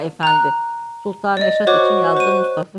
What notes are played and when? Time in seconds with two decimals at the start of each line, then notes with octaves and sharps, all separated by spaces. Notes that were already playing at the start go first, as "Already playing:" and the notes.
0.23 A#5 F#6
1.37 D5 D#5
1.67 F#4 C5 C#5 D6
2.17 C5 D#7